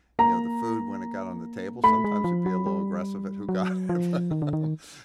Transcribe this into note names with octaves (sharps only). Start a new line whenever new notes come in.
A#3 A#5
A3 B5
G#3
F3
F#3
G3
F#3
F3
D#3
D3
D#3